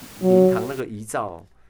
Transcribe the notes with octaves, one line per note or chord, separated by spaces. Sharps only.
F#3